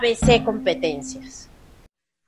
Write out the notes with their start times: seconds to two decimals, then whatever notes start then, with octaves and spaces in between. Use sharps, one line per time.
0.22 C4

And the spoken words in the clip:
B, C competencias?